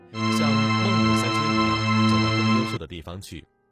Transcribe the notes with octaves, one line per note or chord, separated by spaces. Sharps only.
A2 C6 E6